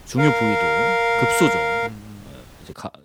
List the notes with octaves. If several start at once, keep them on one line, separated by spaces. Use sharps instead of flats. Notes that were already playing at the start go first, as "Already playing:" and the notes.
A#4 F5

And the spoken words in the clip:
중요 부위도 급소죠. 음. 어, 이제 가,